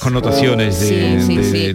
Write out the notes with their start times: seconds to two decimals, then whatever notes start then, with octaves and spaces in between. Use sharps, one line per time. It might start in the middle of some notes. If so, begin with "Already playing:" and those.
0.21 C#3 E3 A3 C#4 A4
1.01 B2 B3 F#4 B4